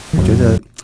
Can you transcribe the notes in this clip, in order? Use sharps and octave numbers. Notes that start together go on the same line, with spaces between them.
D#3
C2 F#2 A#2 F#3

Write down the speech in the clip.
我觉得